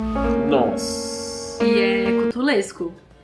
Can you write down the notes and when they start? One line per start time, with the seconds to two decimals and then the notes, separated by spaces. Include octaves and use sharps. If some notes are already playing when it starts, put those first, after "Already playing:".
Already playing: A3
0.15 C#4
0.24 A#3
1.60 A#3
2.06 A#3